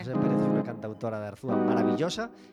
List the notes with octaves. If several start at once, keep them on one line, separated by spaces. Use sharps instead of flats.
D3 F3 G#3 C4 D#4
G3 B3 D#4 F#4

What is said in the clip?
eh. José Pérez é unha cantautora de Arzúa maravillosa